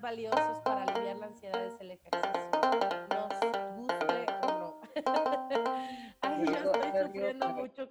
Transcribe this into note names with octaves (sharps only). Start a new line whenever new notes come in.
C4
D#4
C4
G3
A#3
A#3
F3
G3
F3
D#4
C4
A#3
G3
F3
G3
G3
A#3
G3
F3
D#3
F3
G3
C4
D#4
C4
D#4
C4
A#3
C4
G3
D#3
F3
A#3
G3
G4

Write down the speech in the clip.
valiosos para aliviar la ansiedad es el ejercicio nos guste o no. Ay, yo, estoy sufriendo mucho